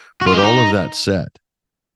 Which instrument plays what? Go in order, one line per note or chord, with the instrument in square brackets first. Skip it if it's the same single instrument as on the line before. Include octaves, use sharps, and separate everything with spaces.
[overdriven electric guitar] F#4
F4
G#3
G4
D#4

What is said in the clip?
But all of that said,